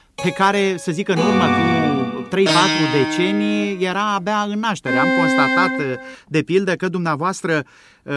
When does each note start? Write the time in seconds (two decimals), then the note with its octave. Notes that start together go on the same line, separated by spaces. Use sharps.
0.19 C#5 G#5
1.17 G2 B2 G#3 A#3 B3 F#4 D6
2.46 D#3 D#4
4.87 C4 C5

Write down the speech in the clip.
pe care, să zic, în urmă cu 3-4 decenii era abia în naștere. Am constatat, de pildă, că dumneavoastră